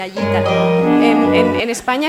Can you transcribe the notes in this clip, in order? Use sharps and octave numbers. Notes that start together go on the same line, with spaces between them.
G2 G#3 C#4 A#4
F3 G3 A#4 D#5
B3 D4 G#4
F#2 B4